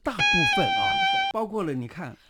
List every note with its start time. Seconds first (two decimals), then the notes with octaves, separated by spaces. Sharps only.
0.19 G#5
0.53 G5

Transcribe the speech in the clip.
大部分啊，大部分包括了你看